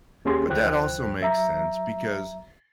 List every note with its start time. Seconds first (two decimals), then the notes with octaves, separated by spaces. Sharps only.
0.25 D#2 A#3 C#4 G4 G#4 C6
0.49 D2 F3 C5 G5 F#6
1.21 F#3 E5 A#5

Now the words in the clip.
But that also makes sense because